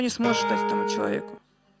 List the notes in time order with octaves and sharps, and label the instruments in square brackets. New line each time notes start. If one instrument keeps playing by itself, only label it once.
[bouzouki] G#3 A#4